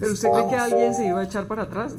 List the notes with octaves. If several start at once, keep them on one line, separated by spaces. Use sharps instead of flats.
G4 A#4 D5 F5 G#5
G5
G4 A#4 D5 F5
G5
G5
F5